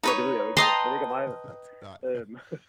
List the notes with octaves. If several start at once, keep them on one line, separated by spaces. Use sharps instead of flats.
D#4 B4 C#5
B4 D#5 G5 A5 A#5 C6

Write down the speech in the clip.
Eller det ved jeg jo ikke noget om, men det ikke er mig i hvert fald. Nej. Øhm,